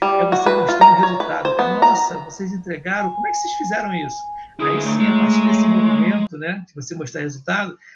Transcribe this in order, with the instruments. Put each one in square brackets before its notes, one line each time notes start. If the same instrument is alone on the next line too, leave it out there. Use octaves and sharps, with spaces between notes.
[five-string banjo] G3
F#4
B4
F4
A#5
C#5
B4
C5
B3
A#5
[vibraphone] G#5
[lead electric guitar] D3 E4 [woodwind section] G#4
[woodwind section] A2 F#3 A3
[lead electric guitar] G#3